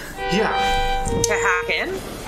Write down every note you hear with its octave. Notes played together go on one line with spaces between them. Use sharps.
G4 B4
B4 G5
A#4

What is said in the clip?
Yeah. To hack in?